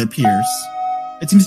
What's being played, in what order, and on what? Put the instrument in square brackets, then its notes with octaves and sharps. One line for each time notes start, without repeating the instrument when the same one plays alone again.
[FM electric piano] F#5